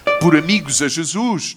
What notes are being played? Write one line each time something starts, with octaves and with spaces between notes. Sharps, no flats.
D5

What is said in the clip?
por amigos a Jesus.